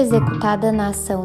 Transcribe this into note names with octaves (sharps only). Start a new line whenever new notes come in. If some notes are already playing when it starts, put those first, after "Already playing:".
D3
C#3
A#2
D#3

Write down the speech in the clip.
executada na ação